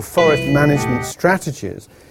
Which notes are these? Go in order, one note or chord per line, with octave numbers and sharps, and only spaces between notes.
C2 F3 E4 B4
D#2 A2 G4 D#5 F#5 A5